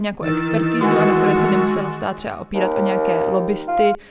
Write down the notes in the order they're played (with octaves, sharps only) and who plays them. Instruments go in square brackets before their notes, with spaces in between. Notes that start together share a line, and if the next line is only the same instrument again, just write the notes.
[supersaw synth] D#3 E6 A6 [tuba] E3
[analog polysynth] G#3 [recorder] F#4
[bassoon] D#2
F4